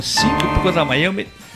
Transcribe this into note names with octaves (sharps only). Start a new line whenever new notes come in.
D#2 D3 A3 D#4 A5 C6